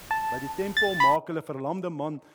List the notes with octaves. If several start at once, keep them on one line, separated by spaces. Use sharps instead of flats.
A5
A6
B5